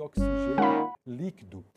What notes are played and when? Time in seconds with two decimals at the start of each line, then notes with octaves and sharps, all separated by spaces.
0.17 G1 C#4
0.58 A#2 D#3 G#3 F#5 B5